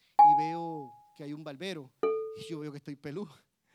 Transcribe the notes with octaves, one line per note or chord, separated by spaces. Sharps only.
G#5
A4